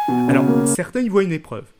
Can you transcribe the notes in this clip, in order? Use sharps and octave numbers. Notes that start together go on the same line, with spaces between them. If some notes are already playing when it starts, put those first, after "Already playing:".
Already playing: G#5
B2
C#3
A#3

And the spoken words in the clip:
Alors, certains y voient une épreuve.